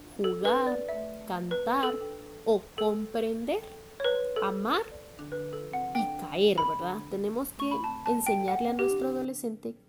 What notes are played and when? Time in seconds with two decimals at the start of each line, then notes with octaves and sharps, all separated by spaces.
0.24 A4
0.45 B4
0.66 D5
0.88 E5
1.51 B4
1.83 A4
2.78 A4
4.00 C#5
4.04 B4
4.36 A4
5.32 B4
5.53 A4
5.73 F#5
5.95 G5
6.58 B5
7.60 C#6
7.71 B5
7.84 A5
8.06 A5
8.26 G5
8.48 F#5
8.79 G4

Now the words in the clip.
jugar, cantar o comprender, amar y caer, ¿verdad? Tenemos que enseñarle a nuestro adolescente